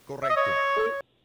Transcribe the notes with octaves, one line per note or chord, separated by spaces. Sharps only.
E5
D#5
C#5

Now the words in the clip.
Correcto. Muy-